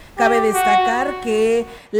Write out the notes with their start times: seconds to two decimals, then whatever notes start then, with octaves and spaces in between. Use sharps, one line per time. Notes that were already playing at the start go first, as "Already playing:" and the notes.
0.18 G4
0.54 F#4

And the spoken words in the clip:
Cabe destacar que